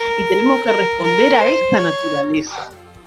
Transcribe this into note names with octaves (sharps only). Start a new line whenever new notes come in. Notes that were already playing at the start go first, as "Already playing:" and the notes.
Already playing: A#4
A#4
A#4
C5
C#5